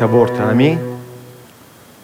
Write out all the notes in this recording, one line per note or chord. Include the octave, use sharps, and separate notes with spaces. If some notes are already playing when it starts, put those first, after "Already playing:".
Already playing: B2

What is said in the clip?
аборты. Аминь.